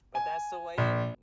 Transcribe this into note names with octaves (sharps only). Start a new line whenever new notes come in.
G#5
A#1